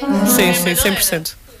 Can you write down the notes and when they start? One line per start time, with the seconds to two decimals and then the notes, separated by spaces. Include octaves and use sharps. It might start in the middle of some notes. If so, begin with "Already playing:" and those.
0.02 C#4
0.10 G3
0.18 G#3
0.26 B3
0.34 F3